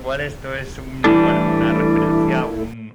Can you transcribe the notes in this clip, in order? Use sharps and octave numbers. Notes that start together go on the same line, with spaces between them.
E3 G3 A3 D4 E4 A4